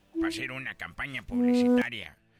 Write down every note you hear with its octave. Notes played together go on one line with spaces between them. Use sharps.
E4
B3